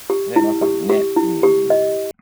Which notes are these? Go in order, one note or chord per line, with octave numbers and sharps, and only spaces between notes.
G4
E4
G4
G4
E4
G4
D#5